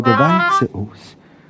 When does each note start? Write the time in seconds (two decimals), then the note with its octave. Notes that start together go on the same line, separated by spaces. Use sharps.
0.05 C4
0.16 C#4
0.27 E4
0.38 F4
0.50 G4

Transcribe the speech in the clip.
den Weizen aus.